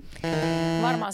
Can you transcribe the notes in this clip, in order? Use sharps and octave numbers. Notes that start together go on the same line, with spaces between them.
E3
D#3
E3